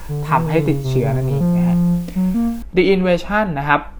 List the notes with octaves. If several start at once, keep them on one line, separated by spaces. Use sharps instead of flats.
D3
D#3
E3
D#3
D3
C#3
C3
C#3
C3
C3
C#3
F3
F#3
A#3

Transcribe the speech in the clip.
ทำให้ติดเชื้อนั่นเองนะฮะ The Invasion นะครับ